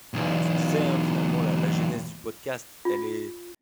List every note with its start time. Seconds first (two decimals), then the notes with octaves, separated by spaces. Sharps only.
0.14 B1 E2
2.85 F4